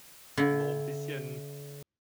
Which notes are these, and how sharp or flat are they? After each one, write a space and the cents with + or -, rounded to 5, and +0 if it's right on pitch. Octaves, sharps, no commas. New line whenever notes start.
D3 -45 E4 +0 F#5 +40